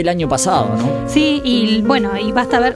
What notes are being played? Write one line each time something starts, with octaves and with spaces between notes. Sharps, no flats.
C4
A#2
C#4
C#4
G#3
A#4
C4
A#4